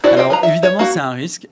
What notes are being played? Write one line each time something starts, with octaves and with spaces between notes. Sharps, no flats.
E4 F#4 C5 D5
F4 C5 D#5 F5 G5
F3 B4 A#5
E5
C#5
A#3 F#4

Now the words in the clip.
Alors évidemment, c'est un risque.